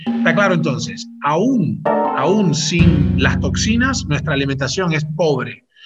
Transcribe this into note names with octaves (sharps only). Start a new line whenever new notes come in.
A#3
A3 D4 D#4 F#4 A4 A#4
C4 A4
C#2 F#2 B2 F3